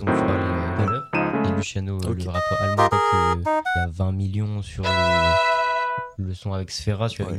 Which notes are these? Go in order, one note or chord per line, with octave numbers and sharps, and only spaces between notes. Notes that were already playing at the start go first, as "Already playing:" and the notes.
A2 D#3 F#3 C4
E6
C#2 F3 D#4 D#7 E7
C#3 G#3 A3
D#5
F4 G4 A#4 D#5
G#4 A#4
D#4
F#5
B4 E5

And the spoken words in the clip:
dont tu parlais euh, tout à l'heure. Et Luciano, euh, le rappeur allemand, je crois qu'il y a 20 millions sur le, le son avec Sfera, celui avec Ouais.